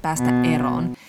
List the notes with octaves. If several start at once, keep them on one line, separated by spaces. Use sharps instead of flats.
B2